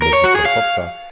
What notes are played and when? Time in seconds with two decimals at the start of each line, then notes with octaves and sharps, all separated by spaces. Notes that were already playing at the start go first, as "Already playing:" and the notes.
0.02 A#4
0.13 C#5
0.24 F#4
0.35 G#4
0.46 F5